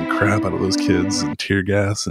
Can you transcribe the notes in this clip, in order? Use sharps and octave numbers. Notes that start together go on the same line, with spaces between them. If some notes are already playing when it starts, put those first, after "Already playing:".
Already playing: C4 E4
B3 D4